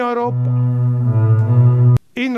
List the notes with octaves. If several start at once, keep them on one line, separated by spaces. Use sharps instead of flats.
B2
A2
B2